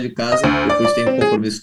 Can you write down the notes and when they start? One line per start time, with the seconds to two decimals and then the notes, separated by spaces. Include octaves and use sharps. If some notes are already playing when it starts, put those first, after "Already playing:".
0.32 D#5
0.44 D2
0.70 D5
0.85 D5
1.06 C4
1.21 G#4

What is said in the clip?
de casa. Depois tem um compromisso